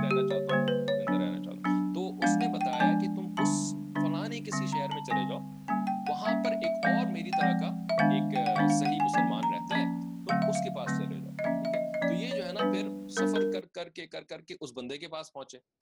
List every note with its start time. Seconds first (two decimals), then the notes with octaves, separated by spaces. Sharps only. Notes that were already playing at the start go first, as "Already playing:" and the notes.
Already playing: D3 G3 A#3
0.11 G4
0.31 C#5
0.49 D3 G3 A#3 C5
0.68 B4
0.88 C#5
1.07 F#3 B3 D4
1.64 F#3 B3 D4
2.22 F3 G#3 B3 D4 F5
2.41 F#5
2.61 G5
2.73 A5
2.80 F3 G#3 B3 D4 G#5
3.37 D3 G3 B3 D4 A5
3.95 D3 G3 B3 D4
4.52 D3 G3 C4
4.72 A#5
4.91 A5
5.10 D3 G3 C4 G#5
5.68 G3 A#3 C#4 G#5
5.87 G5
6.07 F#5
6.25 G3 A#3 C#4 E5
6.45 E5
6.64 E5
6.83 F3 G#3 C4 F5
7.33 G5
7.41 F3 G#3 C4 F#5
7.89 E5
7.98 D#3 G#3 B3 D4 F5
8.36 G5
8.46 F#5
8.55 D#3 G#3 B3 D4 F5
8.70 F5
8.85 F#5
9.00 G#5
9.14 F3 A#3 C#4 G#5
9.43 A#5
9.71 F3 A#3 C#4 A5
10.29 D3 F#3 A3 C4 F5
10.42 E5
10.55 F5
10.86 D3 F#3 A3 C4
11.39 D#5
11.44 F3 A#3 C#4 E5
11.65 E5
11.74 D#5
11.94 D#5
12.02 F3 A#3 C#4 D5
12.31 C#5
12.59 G3 B3 D4 B4
13.17 G3 B3 D4 A#4
13.36 A#4